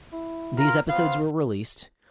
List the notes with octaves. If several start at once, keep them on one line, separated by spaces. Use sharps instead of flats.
E4
F4 A#4
B3 C4 F4 F5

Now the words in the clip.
these episodes were released.